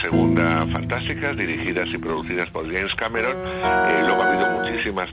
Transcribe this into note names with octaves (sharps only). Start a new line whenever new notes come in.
E2 A2 E3 B3 E4
F#3
A#3 E4 A#4 F#5